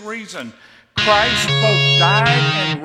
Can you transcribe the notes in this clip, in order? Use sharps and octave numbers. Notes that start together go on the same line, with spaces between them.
G#3 F4
C#3 C#5
D#3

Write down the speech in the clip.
reason, Christ both died and